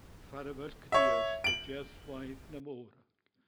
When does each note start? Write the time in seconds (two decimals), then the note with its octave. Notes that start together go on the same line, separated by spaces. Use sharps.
0.92 C#5 E5
1.44 D7 F#7